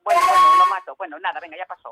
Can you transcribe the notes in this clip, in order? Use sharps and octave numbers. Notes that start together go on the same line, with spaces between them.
F5
C6
C#6
F#5
C#6